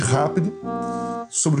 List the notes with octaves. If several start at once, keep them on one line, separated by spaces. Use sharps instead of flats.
E2 G4
B1 A#3